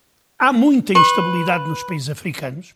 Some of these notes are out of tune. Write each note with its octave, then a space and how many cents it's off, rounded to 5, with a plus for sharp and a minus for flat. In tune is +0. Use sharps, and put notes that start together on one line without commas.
B4 +0 C#6 -45